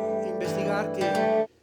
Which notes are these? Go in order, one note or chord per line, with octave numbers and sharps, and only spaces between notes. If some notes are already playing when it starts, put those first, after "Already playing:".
Already playing: G2 E3 G3 A3
G2 E3
G3
A3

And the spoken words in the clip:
investigar que